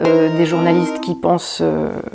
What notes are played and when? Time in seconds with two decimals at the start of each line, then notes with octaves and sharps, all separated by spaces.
0.05 D#4 A#4 C5
0.52 C4 E4 A5